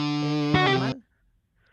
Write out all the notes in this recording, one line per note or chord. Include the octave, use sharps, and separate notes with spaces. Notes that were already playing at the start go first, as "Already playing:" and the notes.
Already playing: D3
F#4
C3 G4